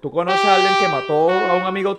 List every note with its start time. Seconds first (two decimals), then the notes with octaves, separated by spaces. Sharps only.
0.29 G4
1.28 F#4